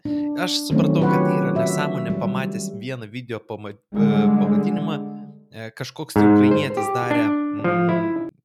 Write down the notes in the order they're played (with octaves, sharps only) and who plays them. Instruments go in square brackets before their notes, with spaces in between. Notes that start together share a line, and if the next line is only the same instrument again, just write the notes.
[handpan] D4
D#3 F#3 A3 C4 C#4
F#3 F4 G4 B4 C#5 F#5
F#4 E5
G3
[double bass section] D3 G3 G#3
[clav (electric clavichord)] G#2
C5
G4
D4
F3
E4